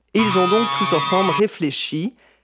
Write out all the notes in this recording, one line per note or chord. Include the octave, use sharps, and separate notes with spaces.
B2
C#3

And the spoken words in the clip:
Ils ont donc tous ensemble réfléchi.